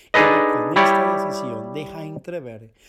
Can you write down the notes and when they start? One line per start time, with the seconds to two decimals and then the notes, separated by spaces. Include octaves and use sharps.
0.14 D4 D#4 G#4 A4 B4 D#5
0.76 G3 E4 G4 C#5 D5